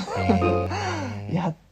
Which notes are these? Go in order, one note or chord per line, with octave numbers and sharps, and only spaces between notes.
F5
C#4 F4 A4 C5 D#6